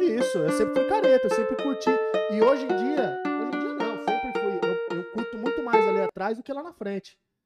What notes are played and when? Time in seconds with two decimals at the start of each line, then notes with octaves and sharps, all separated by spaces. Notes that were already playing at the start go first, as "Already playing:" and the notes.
Already playing: D4
0.20 C5
0.48 D4
0.76 C5
1.04 C5
1.31 A4
1.59 D#5
1.87 A4
2.14 D#5
2.41 A#4
2.69 F#4
2.97 F#4
3.25 D4
3.53 D4
3.80 A#4
4.07 G5
4.35 A#4
4.62 A#4
4.90 A#4
5.18 A#4
5.46 A#4
5.73 A4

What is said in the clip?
É Isso, eu sempre fui careta, eu sempre curti. E hoje em dia, hoje em dia não, sempre fui. Eu, eu curto muito mais ali atrás do que lá na frente.